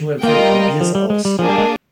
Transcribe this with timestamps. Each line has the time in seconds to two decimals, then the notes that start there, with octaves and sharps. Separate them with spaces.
0.23 A#3 F4 A#4 D#5 G5
0.37 G3
0.81 F3
0.95 G3
1.10 G#3
1.25 G3
1.39 F3 A#3 D4 G#4
1.49 G3
1.58 G#3